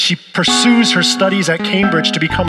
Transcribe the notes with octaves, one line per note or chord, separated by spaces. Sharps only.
B3 G#4 C#6 F#6
G#3
G#3 B3 E6 G6
F#1 A5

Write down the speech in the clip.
she pursues her studies at Cambridge to become